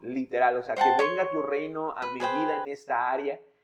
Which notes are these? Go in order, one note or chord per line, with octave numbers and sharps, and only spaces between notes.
C5 F#5 G5 A5
C#5 C6 C#6
B4
G#4 B4 C5 G5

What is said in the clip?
Literal, o sea, que venga tu reino a mi vida en esta área.